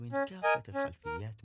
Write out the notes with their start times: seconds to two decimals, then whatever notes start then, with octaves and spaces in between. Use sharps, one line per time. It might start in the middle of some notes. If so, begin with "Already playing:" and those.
0.12 C#4
0.43 A#4 D#5 G#5
0.74 C#4
1.05 A#4